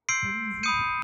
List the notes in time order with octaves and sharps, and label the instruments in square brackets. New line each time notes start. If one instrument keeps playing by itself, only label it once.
[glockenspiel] C6 E6 G6 C7 D7
B5 D#6 G6 C#7 D#7